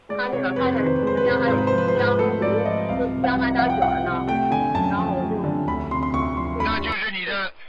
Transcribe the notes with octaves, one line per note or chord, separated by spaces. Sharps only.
G#3 D5
C3 C#5
F2 B4
C5
D#3 B4
C5
B4
G#3 C5
B4
C3 C5
B4
G#2 C5
B4
C5
F3
B4
C5
G#2 B4
A3 A4
G#2 D5
F3 D#5
C2 F5
C3
F#5
C2
F3 F#5
G5
C2 F#5
C3
A3 G5
D3 G#5
F#2 A5
F3
A3
D3
D2 B5
C3 C6
C6
D2 C#6
F3 C6
D2 B5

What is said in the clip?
她那老太太前边还有香炉，那香还打卷呢，然后我就。那就是你的，